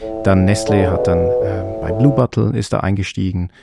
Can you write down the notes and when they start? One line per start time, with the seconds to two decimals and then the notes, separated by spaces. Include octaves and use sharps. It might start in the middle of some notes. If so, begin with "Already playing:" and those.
Already playing: A2
0.68 D3
0.79 C#3
0.91 B2
1.40 A2
1.89 A2